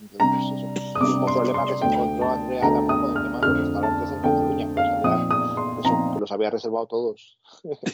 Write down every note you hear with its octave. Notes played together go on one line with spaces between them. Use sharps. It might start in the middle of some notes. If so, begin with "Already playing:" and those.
C3 G3 D4 A#5
D#6
C3 G3 D4 D6
C6
C6
D2 D3 A3 G5
A5
D2 D3 A3 A#5
D#6
F6
F2 D3 A3 F6
A5
F2 D3 A3 G5
F5
A#2 F3 C4 D#4 D#6
D#6
C6
A#2 F3 C4 D#4 A#5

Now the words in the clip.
Entonces, pues eso, mismo problema que se encontró Andrea Adamo con el tema de los restaurantes en Cataluña, que los había, eso, que los había reservado todos.